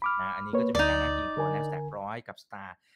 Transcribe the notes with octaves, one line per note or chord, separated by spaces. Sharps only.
B5 D6 F6
A#3 B4 C#5
D2 D#4 D5
D3 A#4 G#5